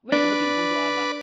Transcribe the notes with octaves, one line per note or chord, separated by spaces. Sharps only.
D4 B4 D5